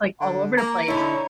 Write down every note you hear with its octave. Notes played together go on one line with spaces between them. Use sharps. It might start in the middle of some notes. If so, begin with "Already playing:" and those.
D3
A#3 A#5
D3 D#4 E4 C#5